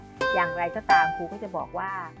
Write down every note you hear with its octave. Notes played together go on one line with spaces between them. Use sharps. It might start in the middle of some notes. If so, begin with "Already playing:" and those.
C5
G5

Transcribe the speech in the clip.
อย่างไรก็ตามครูก็จะบอกว่า